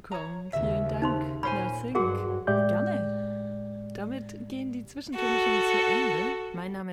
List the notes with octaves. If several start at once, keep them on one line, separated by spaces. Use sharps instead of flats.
C#5 A#5
D#2 C#3 E5
D#4 C5 C6
A#2 C#4 C5 G#5 B5
G2 F#3 F#4 G#4 A#4 F#5
A2 G#3 G4 D5 E5 G6
F#4 A4